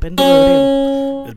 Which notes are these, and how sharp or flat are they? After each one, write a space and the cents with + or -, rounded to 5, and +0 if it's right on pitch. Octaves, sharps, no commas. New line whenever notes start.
C#4 -20